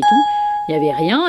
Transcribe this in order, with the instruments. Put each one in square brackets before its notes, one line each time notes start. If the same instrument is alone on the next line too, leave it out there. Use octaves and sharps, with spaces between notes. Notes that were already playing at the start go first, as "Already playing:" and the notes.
[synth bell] G#5